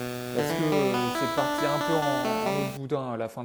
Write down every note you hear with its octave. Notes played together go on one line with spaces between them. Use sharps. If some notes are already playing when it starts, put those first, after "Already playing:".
Already playing: B2
D3
E3
G3
B3
E4
D4
E4
D4
D4
A3
G3